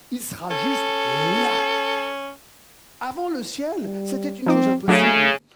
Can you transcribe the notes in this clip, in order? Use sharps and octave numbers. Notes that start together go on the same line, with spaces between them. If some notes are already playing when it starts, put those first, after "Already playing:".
C#4 A4
G3
F3 C4 D#4 D6
C#3 F#3 A3 D4 F#4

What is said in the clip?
Il sera juste là. Avant le ciel, c'était une chose impossible.